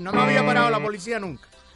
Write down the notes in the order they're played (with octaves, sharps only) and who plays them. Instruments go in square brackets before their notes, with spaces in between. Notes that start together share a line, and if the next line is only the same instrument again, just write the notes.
[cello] D3 [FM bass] G#3 [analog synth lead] D4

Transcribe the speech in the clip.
No me había parado la policía nunca.